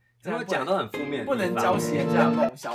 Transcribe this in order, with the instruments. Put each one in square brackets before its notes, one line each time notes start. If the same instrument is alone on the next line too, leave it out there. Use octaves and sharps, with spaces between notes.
[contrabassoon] D1 [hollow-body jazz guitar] G#4 C5
[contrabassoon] A#2
[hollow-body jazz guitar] A2 D3 E3
[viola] A#3 A4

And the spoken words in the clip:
怎么讲都很负面不能浇熄人家的梦想。